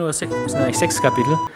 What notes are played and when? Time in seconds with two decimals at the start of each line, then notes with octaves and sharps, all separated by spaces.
0.22 A2
0.30 B1 B2 B4
0.45 G2
0.52 E5
0.60 A2
0.74 A2 A5
0.88 A2
0.96 B5
1.03 G2
1.18 A2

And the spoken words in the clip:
oder sechs, sind eigentlich sechs Kapitel,